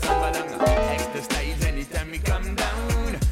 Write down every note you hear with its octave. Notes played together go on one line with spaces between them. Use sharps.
E4 G4 G#4 B4
C4 F#4 A4 D#5
A3 B3 D#5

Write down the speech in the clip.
Sambadanga. Styles anytime we come down.